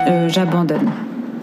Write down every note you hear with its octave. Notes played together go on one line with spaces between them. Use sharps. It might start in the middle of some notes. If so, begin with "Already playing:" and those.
Already playing: E3 F#5